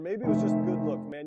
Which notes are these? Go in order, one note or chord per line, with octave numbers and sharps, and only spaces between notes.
F1 D#3 E5